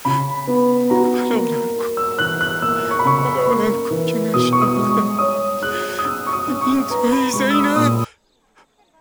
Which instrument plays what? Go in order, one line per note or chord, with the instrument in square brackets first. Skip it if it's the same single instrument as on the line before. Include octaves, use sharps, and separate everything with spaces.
[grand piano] C#3 [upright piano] B5
[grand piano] B3
[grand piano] F#4 [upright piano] A#5
[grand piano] A#3
A#4
[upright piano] E6
[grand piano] E3 [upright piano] F#6
[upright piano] F#6
[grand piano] A#3 [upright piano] E6
[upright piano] C#6
B5
[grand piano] C#3 [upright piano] C#6
[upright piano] C#6
[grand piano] A#3
E3
[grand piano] B2 [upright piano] D#6
[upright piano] C#6
D#6
[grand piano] G#3
[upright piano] C#6
[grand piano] C#5 [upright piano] D#6
[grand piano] G#4 [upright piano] F#6
[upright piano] D#6
[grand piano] C#4 [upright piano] E6
[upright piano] C#6
D#6
[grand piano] C#4
[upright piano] C#6
[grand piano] B4 [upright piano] A#5
[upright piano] B5
[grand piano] G#3 [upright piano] C#6
[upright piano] E6
D#6
[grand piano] A#2 [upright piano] D#6